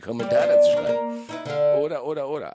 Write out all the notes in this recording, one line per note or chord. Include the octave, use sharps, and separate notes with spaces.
G3 D5
B3 D4 C5
D4 A#4
A#3 A#4
D#4 E4 B4
D3 F5